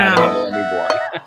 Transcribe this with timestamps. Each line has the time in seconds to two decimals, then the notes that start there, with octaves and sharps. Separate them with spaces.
0.17 B3 E4 A4 D#5
0.52 E5 F#5
0.90 D#5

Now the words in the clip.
how to handle a newborn.